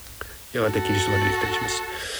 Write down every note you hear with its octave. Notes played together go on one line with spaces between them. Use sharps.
F#4 A4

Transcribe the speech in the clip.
やがてキリストが出てきたりします。